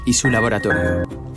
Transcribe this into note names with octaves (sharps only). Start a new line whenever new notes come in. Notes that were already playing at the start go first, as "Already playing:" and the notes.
A#6
F2 D#3 C4 D#4 G#6